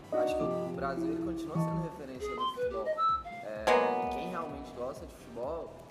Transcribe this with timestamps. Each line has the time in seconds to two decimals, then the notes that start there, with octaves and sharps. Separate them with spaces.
0.12 D4 D#4 F#4 D#5
0.40 C3 F3 D6
0.97 E4
1.55 E3 D#5 A5 C#6
2.20 G#4
2.38 C6
2.56 B4
2.70 G4
2.84 D#5
2.96 E6
3.24 F5
3.67 F#3 G#3 A#3 B3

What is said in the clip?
acho que o, o Brasil ele continua sendo referência no futebol. É, e quem realmente gosta de futebol,